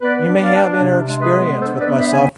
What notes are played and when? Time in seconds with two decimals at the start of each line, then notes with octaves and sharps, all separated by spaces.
0.02 B3 B4 D5
0.28 D4
0.41 D5 F5
0.54 D4
0.81 C3
1.07 G#3
1.20 G#4 B4
1.34 B3
1.60 D4 A4 C5
1.79 B4 D5
1.87 B3
1.99 C5 E5
2.13 D3 G#5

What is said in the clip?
You may have inner experience with myself